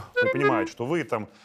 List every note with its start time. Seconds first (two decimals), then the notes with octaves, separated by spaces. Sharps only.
0.17 B4
0.25 C5
0.33 F4
0.42 G#4
0.50 E4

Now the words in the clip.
понимают, что вы там